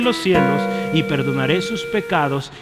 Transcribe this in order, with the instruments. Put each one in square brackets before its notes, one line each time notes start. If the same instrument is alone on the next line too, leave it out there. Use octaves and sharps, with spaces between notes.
[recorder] E4
[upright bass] G3 [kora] F4 B4 C#5 [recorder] A#4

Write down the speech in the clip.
los cielos y perdonaré sus pecados